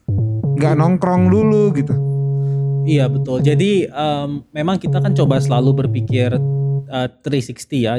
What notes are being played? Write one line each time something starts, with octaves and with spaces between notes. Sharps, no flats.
G2
A2
C#3
G2
D3
C#3
C#3
C#3
D3
C#3
A2
A2
C#3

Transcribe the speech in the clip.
nggak nongkrong dulu gitu. Iya betul. Jadi em, memang kita kan coba selalu berpikir eh, 360 ya.